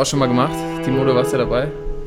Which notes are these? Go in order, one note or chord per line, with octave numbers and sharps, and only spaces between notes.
E3 G4
D3 G#4 A4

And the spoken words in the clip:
auch schon mal gemacht. Timo, du warst ja dabei.